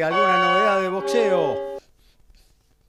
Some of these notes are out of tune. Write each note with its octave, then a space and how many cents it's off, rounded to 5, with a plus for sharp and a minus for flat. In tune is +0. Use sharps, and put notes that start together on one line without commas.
C#5 +25 F#5 +35
C#4 +0 G4 +40